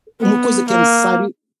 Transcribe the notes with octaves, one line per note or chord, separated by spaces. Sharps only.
B3
A#3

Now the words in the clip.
uma coisa que é necessário